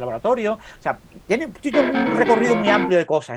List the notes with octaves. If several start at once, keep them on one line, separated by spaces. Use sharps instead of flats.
F4 G#4 B4 C5 D#5 E5
F#3 A#3 A4 F#5 G5
D3 D#4 E4 B4 C#5
A#3 D#4 F#4 G4
E2 F4 C#5
C4 F4 A#4 C5 F#5 A5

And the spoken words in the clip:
laboratorio. O sea, tiene, tiene, un recorrido muy amplio de cosas.